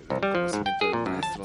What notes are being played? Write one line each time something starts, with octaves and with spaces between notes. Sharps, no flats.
C2
G3
F3
G#2
G5
G#4
A#2
F#2
A5